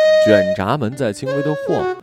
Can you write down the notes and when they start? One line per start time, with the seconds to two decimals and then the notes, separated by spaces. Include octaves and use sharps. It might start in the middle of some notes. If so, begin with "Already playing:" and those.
Already playing: D#5
1.26 C5
1.32 C#5
1.67 G#4
1.79 F#4